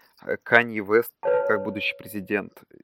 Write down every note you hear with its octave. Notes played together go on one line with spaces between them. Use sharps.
B4 C#5 A5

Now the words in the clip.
Э, Канье Вест, как будущий президент,